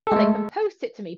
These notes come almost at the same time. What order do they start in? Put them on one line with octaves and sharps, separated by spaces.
A4 G#3 A3